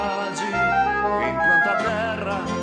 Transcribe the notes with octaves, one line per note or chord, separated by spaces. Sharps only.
A5
F5
G5
G#4
G#3
E4
G#5
F5
E5